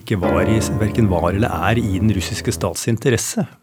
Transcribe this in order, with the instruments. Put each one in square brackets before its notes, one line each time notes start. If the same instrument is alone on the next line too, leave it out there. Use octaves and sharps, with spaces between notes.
[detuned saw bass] E2 [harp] C#3 B4 [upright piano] G#3 D4 F4